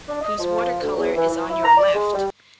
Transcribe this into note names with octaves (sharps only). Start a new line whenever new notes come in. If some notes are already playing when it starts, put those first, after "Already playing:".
D4
D#5
F3
D2
E2
E3
E3
E4
A#5
D5
G#3
G3